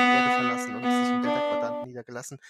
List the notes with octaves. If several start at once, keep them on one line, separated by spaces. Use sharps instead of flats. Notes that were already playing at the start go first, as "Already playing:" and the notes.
Already playing: B3
B3
D4